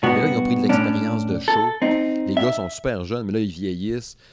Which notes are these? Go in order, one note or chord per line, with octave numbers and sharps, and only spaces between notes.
G2 B2 B3 F#4
A2 C#4 D4
A4
C4 D#4
E5